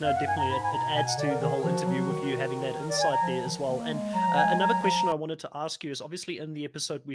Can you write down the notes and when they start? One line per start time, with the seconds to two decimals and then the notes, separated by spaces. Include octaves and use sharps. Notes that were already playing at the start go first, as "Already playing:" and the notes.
0.03 F2 F5
0.15 G#2 F#5
0.26 F#2 G#5
0.38 A#5
0.49 G#2 B5
0.62 G#5
0.72 B2 A#5
0.95 B2 G#5
1.06 F#5
1.18 D3 D5
1.29 A#4
1.41 D#3 G#4
1.63 F3 F#4
1.86 F#3
2.08 D#3
2.77 A#4
2.89 D5
3.00 G#5
3.11 A#5
3.22 F3
3.45 D#3
3.68 A#3
3.91 G#3
4.14 F#3 A#5
4.28 F3
4.36 G#5
4.44 G#3
4.59 F#3 A#5
4.82 F3 A#5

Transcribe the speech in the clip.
No, definitely, it, it adds to the whole interview with you having that insight there as well. And uh, another question I wanted to ask you is obviously in the episode we